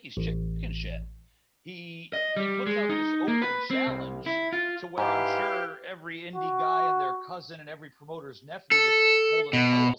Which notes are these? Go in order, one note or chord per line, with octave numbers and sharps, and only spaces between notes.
A1
D#5
G3
G#3
D#4
A#3
B4
C4
C2
E4
F4
G#2 E4 G4 B4 F5
F#4
A4
B2